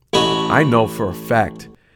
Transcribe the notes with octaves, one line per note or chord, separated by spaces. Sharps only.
A1 A3 C#4 F#4 D#5 B5